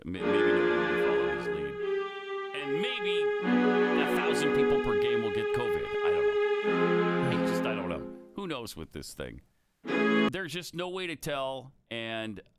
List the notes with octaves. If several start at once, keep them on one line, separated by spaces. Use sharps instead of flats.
F3 A#3 D4 G#4
G4
G#4
F#3 B3 D4
G#4
F3 G#3 C4
E3 A3 C#4 G#4